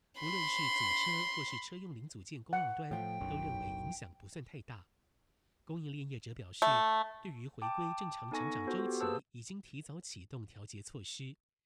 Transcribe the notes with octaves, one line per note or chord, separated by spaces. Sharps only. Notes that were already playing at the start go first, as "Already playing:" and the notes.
B5 C6
F#5
A2 F3 G5
F#1 B1 F#2
A3
G5 A5 D6
B3 D#4 A4 G#5 C#6 A#6
B3 F4 F#4 A4 C5
G4
A#3 G#4 B4 C5 A5 E6